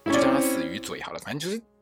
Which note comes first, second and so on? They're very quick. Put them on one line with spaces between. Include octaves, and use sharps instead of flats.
E4 C#4 D5 C#5 C4